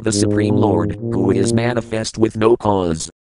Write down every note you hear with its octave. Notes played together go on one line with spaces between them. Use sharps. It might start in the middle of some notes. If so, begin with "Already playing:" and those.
G#2
A#2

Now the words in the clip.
the Supreme Lord, who is manifest with no cause.